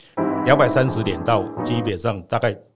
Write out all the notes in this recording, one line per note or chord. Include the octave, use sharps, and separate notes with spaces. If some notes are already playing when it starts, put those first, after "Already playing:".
G#2 E3 G3 C4 E4
A#1 A2 E3 G#3
A#2 F#3 B3 D#4 F#4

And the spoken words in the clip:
两百三十年到基本上大概